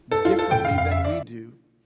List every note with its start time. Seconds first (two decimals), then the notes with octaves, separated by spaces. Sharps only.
0.11 A4
0.25 F4
0.39 A4
0.51 A2 G5
0.65 F5
0.71 F2
0.78 F5
0.91 E5
1.05 D5